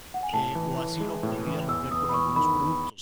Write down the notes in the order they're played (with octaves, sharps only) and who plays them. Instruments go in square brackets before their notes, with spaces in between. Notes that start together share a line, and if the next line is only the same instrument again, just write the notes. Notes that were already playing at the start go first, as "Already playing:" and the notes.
[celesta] F#5
G#5
[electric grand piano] A2 [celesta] A5
[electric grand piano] E3
E3
G#3
A2
E3
[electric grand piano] E2 [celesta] E6
[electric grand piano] E2 [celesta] D#6
[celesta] B5
[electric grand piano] E2 [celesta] C#6
[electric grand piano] D#3 [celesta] B5
[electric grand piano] E2